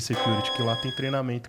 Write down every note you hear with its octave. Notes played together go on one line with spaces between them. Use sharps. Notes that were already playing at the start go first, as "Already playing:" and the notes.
B2 D3 C4 G#6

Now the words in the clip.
Security, que lá tem treinamento